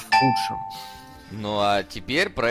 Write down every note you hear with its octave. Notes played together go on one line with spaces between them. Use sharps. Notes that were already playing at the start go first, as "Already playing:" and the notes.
G5 A5 A6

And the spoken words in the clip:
в худшем. Ну, а теперь про